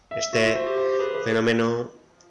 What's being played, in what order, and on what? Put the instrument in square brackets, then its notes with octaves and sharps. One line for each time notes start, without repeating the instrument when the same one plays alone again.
[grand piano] E5
[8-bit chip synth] F#4 [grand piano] E5
[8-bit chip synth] F4
[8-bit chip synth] F#4 [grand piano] C5
[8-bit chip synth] G4
[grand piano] C5
[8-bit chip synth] G#4 [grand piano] B4
[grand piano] B4